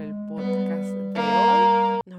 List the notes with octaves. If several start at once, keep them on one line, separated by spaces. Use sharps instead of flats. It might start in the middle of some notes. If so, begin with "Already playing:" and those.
Already playing: G#3
G3 B3
A#3